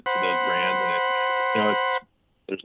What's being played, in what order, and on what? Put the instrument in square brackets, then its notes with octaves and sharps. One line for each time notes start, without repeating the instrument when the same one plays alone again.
[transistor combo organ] C5 F#5 B5